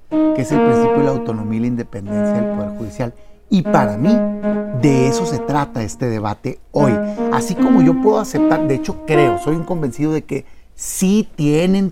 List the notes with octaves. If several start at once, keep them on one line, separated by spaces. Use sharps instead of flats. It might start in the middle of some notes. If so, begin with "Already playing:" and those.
D#4
A#3
G#3
G#3
G#3
G#3
A#3
G#3
A#3
C4
D#4
F4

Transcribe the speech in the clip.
que es el principio de la autonomía y la independencia del Poder Judicial. Y para mí, de eso se trata este debate hoy. Así como yo puedo aceptar, de hecho creo, soy un convencido de que sí tienen